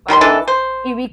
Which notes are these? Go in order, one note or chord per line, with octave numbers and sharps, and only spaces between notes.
D#3 G3 B5 C6
D#3 E3 D4 A4
C5